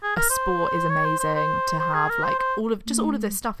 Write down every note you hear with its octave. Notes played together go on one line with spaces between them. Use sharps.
G#4
A#4
C5
C#5
C5
C5
C5
C5
G#4
A#4
C5
C5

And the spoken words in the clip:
A sport is amazing to have, like all of just all of this stuff.